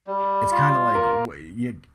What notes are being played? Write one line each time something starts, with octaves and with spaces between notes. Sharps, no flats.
G3
F4
A#3 A#4